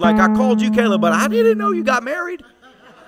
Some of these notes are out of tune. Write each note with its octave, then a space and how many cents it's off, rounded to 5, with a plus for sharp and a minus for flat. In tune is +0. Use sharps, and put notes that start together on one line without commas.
A3 -45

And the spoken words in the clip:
Like, I called you, Caleb, but I didn't know you got married.